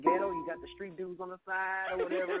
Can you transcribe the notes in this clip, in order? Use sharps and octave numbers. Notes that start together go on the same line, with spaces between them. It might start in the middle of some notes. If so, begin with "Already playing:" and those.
F4